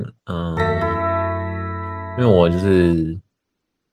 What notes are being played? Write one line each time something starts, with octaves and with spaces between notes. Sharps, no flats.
F#2 A3 A4 A#6 B6
E4